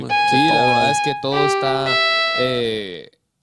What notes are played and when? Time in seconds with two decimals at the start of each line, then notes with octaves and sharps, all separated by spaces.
0.10 G#5
1.32 G4
1.86 E5